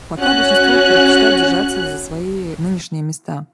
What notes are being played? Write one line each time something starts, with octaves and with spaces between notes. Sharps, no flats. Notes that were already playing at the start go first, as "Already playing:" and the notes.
C#4 F#4 F#6